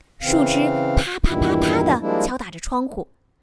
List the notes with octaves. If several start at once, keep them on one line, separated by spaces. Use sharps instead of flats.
C#3 E3 C4 F5
E2 G2 A#2 D#3 E4
F3 G3 G#3 A#3 D4 E4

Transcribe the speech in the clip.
树枝啪啪啪啪的敲打着窗户，